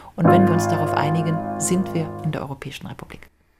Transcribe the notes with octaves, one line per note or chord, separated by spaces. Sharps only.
G#1 F4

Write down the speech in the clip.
Und wenn wir uns darauf einigen, sind wir in der Europäischen Republik.